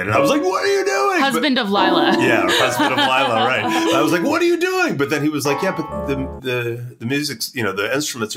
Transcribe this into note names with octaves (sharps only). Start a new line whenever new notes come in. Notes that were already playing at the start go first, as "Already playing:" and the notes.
C#5
C4 D4 E4 F4 A4 C#5
C5 D5 D#5 F#5
C5
E4
D#6
C4 C#4 A4 A#5 B5
D2 F3 G#3 D5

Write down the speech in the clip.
And I was like, what are you doing? Husband but, of Lila. Yeah, husband of Lila, right. I was like, what are you doing? But then he was like, yeah, but the, the, the music's, you know, the instruments